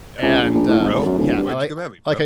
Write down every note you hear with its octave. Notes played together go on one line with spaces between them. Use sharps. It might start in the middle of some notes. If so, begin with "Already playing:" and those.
C#2
A#1
A#1
A2
G1
G#1
F#2
D1
G2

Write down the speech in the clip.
And uh, Bro? yeah, Why'd I you like, come at me, I like bro?